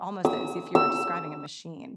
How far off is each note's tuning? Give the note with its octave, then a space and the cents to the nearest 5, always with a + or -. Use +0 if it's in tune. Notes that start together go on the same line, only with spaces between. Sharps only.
E6 -30
E6 +15